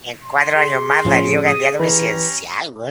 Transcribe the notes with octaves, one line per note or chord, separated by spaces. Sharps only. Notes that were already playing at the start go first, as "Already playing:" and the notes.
C6
G#4
A2 F3 C#4
D#6
E3 C#4 G4 B4 A#5